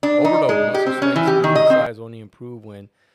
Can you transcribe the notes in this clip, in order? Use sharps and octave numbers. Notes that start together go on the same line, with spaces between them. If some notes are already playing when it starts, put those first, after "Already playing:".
D4
D#4
G#3
G4
C4
C#4
E3
G4
D#3
D#5
C4